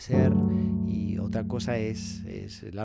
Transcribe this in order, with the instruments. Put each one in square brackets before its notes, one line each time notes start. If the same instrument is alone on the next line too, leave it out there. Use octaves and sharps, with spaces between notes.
[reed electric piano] D2 G2 F#3 A3